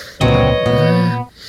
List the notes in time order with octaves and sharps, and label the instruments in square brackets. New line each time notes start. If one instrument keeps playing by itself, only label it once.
[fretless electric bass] C#2 A#2 D3 [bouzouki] F#3 C4 [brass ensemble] B4 C#5 [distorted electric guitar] D#5
[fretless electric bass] A#2 [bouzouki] B3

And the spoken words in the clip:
なるほどね。